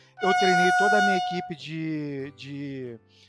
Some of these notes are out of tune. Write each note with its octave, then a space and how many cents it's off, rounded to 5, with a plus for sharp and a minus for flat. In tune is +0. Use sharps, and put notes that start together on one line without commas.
F#5 -30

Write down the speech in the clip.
Eu treinei toda a minha equipe de, de